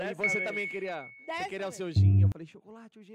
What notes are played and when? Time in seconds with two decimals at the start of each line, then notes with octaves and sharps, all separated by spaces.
0.24 C#7
1.96 G2